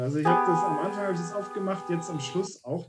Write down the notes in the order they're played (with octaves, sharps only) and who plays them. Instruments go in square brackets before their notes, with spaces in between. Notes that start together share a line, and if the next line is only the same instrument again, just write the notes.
[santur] B3 G4 G#4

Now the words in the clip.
Also ich habe das am Anfang habe ich das oft gemacht, jetzt am Schluss auch